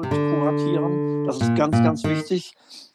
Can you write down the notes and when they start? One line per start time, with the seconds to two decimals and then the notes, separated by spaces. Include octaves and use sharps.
0.03 C3
0.11 D3
1.41 A#2
1.73 A#2
2.04 D#3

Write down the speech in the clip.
kuratieren. Das ist ganz, ganz wichtig.